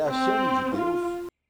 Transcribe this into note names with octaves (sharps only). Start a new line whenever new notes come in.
C4
F4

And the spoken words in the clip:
a chame de Deus,